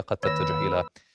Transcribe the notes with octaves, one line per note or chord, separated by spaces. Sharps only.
D#2 B4 C#5 E6 A#6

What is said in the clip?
قد تتجه إلى